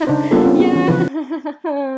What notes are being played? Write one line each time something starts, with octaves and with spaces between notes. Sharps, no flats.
C#3 D4 D#4 C5
G3 A#3 B3 D4 F4 A4
C4 C#4 F4
B3 G#4
E3 C#4
C#3 E3 F3 B4